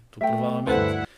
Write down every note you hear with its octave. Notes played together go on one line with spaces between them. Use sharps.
A3 E5 G5
D2 G2 E4 A4 B4 C5 F#5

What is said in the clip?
Tu provavelmente,